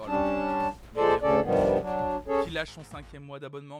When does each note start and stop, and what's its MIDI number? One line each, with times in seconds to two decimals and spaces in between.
0.08 0.68 55
0.08 0.68 61
0.08 0.68 62
0.08 0.68 81
0.97 1.14 53
0.97 1.14 56
0.97 1.14 69
0.97 1.14 72
0.97 1.14 74
1.23 1.40 38
1.23 1.40 49
1.23 1.40 61
1.23 1.40 69
1.23 1.40 74
1.44 1.78 43
1.44 1.78 48
1.44 1.78 51
1.44 1.78 53
1.44 1.78 55
1.44 1.78 59
1.82 2.16 54
1.82 2.16 62
2.28 2.41 61
2.28 2.41 68
2.28 2.41 69
2.28 2.41 73